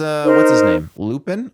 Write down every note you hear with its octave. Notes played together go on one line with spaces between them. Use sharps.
D#4 A#4 C5